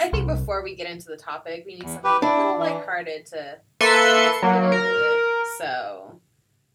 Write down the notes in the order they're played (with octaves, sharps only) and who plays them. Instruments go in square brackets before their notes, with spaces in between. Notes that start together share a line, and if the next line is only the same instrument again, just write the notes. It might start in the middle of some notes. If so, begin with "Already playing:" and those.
[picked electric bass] C2
[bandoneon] E2
G4 B4
[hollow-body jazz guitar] D4 [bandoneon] E4
[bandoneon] E3
[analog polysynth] A#3 A4 B4 E5 C6 C#7
F#3 A#3
A#4